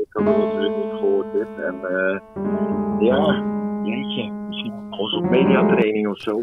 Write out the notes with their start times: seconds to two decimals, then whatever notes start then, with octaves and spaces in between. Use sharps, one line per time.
0.19 G#3
0.26 A3
2.36 G3
2.45 G#3
2.54 A3
2.72 G#3
2.91 G3
3.11 G3
3.29 G#3
5.12 F3
5.24 F#3
5.35 G3
5.45 G#3
5.56 A3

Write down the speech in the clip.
Ik had het natuurlijk niet gehoord dit. En ja, jeetje, misschien nog eens op mediatraining of zo.